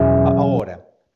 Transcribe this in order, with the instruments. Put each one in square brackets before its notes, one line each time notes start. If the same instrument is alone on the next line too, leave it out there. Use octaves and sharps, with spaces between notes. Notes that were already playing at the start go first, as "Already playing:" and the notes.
Already playing: [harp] E2 B2 F#3 C#4